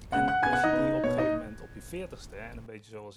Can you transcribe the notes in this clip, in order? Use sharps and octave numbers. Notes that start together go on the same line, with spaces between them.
C#3 G#3 C#4 F#5 F#6
F#5 F#6
C#3 B3 G#5 G#6
F#5 F#6
D#4 D#5
C#3 B3
B2 B3 C#5
D#4 D#5